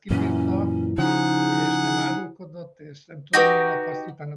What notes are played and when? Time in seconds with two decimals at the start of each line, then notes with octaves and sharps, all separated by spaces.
0.10 F#2 A#2 E3 C#4 E4
0.98 C#3 F3 D#4 G#4 F#5
3.33 D#4 F#4 G4 B4 A#6